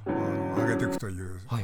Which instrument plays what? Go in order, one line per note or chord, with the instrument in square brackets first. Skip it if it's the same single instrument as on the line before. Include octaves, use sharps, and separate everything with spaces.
[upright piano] E2 D3 F#3 C#4
E2 D3 F#3 C#4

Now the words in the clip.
あの上げていくという、